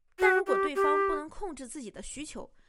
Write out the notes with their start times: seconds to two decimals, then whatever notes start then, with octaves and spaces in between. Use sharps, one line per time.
0.19 F#4
0.47 G4
0.75 G4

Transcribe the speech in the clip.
但如果对方不能控制自己的需求，